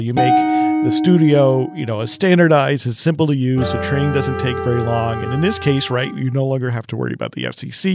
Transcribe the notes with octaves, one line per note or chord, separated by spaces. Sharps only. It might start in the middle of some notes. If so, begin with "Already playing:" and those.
D#4 F#5
F2 F3 G3 G4 A4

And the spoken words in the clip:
You make the studio, you know, as standardized, as simple to use, so training doesn't take very long. And in this case, right, you no longer have to worry about the FCC.